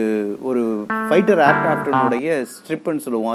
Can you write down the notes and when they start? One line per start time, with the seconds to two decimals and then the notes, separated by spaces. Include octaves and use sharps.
0.90 A3
1.46 D3 G3 A#3 E4
1.93 C3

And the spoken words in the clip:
ஒரு ஃபைட்டர் ஏர்க்ராஃப்டனுடைய ஸ்ட்ரிப்புன்னு சொல்லுவோம்.